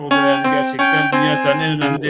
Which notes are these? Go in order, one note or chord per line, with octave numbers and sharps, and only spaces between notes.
C#4 G5
C4
C#4 G5
C4 G#5
C#3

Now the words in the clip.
O da yani gerçekten dünya tarihinin en önemli Öyle.